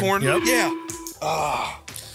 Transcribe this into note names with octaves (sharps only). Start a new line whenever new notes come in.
F#4
F4
E4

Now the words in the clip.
popcorn. Yep. Yeah. Ah,